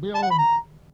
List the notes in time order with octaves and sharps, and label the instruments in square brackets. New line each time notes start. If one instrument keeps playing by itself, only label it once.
[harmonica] A5
F#5
B5
A#5